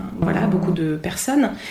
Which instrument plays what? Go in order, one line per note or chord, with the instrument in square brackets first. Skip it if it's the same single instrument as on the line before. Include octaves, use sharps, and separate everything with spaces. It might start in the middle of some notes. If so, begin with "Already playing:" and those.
[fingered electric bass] E3 G3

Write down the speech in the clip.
voilà beaucoup de personnes.